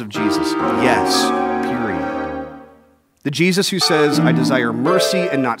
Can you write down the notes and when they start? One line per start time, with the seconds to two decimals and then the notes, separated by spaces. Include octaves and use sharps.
0.14 D#3 D#4 E4 G4 F5
0.59 D#2 A#3 C4 C#4 F#4 A#4 G5
1.13 D6 D#6 G#6
3.81 A4 F#5 G5 D6 D#6
4.12 E3 A#3 B3 D4 D#4
4.84 G#4 A4 C5 D5 E5 G6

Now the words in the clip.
of Jesus? Yes, period. The Jesus who says, I desire mercy and not